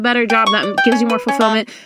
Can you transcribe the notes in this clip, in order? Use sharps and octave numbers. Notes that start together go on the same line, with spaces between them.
G5
C#6
D5
G5
C#4
B4
C#4
A3